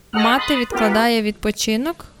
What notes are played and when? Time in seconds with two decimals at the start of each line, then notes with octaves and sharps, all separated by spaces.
0.13 G#4 A4 D#5 F#5 F6 F#6
0.36 B5 C6 D#6 F#6 A6
0.70 B3 F4 G4 A#4